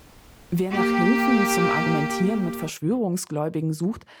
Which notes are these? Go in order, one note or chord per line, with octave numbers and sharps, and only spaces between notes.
A#3 G4